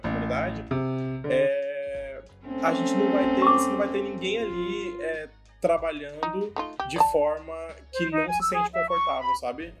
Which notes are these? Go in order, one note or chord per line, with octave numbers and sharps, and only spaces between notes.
A1
C3
D3
A3 C4 C#4
C#6 D6
F4
D#4
A3 D#4 F4
G4
D5 D#5 A5
C5
D#4
G#5
E6
G#4
E5
C#6
B5